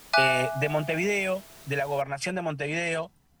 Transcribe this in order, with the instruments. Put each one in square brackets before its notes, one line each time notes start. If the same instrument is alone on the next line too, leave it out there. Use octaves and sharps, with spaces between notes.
[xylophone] E5 G#5 D6 F#6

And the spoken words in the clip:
eh, de Montevideo, de la gobernación de Montevideo,